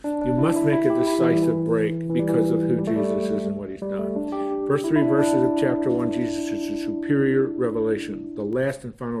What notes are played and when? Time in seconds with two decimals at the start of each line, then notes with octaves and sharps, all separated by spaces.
0.04 D4
0.22 D4
0.38 E4
0.56 E4
0.72 E4
0.90 G4
1.07 E4
1.19 E3
1.30 G3
1.42 E3
2.10 E3
2.19 G3
2.28 E3
2.79 G3
2.87 A3
2.96 G3
3.04 A3
3.82 G3
3.99 A3
4.16 D4
4.32 G4
4.84 E4
4.96 E4
5.02 D4
5.19 D4